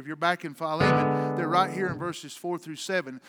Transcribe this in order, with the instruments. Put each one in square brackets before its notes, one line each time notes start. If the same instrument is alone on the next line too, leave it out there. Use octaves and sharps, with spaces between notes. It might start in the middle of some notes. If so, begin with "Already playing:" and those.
[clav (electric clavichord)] D3 G#3 B3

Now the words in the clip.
If you're back in Philemon, they're right here in verses four through seven.